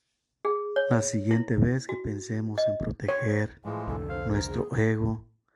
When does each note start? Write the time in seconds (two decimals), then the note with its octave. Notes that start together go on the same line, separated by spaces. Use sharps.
0.45 G#4
0.76 C#5
1.31 E4
1.89 F#4
2.58 D#5
3.08 C#5
3.65 A2 E3 F3 G#3 G#4
3.88 C2 F2 D3 A4
4.09 C5 F5
4.33 A#4
4.47 G#4